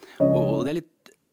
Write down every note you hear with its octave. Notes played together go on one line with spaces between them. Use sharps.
C#2 C#3 F3 C#5 D#5